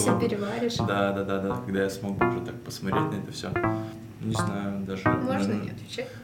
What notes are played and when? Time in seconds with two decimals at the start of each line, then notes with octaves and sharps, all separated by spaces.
0.08 A#2 F3
0.79 A#2 F3
1.50 B2
2.21 B2 F4
2.92 C3 D#3
3.56 F4
3.64 A2 F3 E4
4.35 A2 F3
5.06 B2 D#4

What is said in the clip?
все бы. переваришь? Да, да, да, да, когда я смог бы уже так посмотреть на это все. Не знаю, даже... Можно не отвечать?